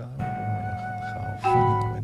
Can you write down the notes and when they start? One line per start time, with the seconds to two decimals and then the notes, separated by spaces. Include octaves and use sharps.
0.19 A2 D#3 G3 F#5
1.44 F#4 F#5 G5 B5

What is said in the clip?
auch, wo man ja kann kaufen Ah. kann, auch wenn